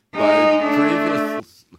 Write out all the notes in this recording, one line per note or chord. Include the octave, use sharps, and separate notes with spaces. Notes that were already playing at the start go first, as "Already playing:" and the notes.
G#3 D#4
A3 D4